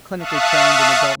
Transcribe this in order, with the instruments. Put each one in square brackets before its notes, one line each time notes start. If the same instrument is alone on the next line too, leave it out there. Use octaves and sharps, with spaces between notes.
[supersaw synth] E5 F5 A5 C#6 D#6 F#6